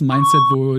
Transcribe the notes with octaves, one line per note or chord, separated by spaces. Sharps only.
C#6